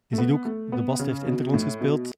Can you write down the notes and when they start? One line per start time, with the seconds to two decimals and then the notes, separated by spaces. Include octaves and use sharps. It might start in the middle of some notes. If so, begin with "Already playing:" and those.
0.13 A3
0.18 B3
0.45 A3
0.72 B3
0.99 C#3
1.26 B2
1.54 A2
1.81 B2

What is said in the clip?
Je ziet ook, de Bast heeft Interlands gespeeld.